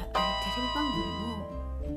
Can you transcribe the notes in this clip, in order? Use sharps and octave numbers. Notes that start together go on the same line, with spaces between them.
C5 D#5 G5 B5